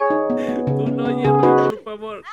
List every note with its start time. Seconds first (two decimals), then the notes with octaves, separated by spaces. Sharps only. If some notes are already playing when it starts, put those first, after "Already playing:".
Already playing: G#4 C#5
0.10 D#4
0.30 B3
0.49 B3
0.67 C#3
0.86 B3
1.05 B3
1.25 C#3 G#4
1.43 D#4 F#4 B4